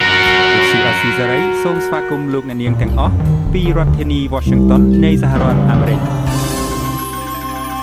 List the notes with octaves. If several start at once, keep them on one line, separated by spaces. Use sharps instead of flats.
F#4 A#4
A#2
C2
F#2
D#3
D#1
D3
D2
C2
C#3 G3 B3
A1 D2 C3 D4